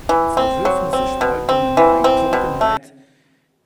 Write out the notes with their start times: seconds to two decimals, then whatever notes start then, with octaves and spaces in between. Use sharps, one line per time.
0.09 E3
0.37 C4
0.65 F#3
0.93 C4
1.21 B2
1.49 C4
1.77 E3
2.04 C4
2.33 B2
2.61 A3